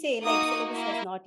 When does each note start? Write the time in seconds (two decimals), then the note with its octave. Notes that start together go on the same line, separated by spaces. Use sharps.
0.23 A#3 D#4 F#4 D#6
0.73 A#3 E4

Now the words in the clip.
say like syllabus has not